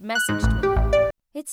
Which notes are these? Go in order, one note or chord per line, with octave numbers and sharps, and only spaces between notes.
F#6
G#2
A1
G4
A1
D5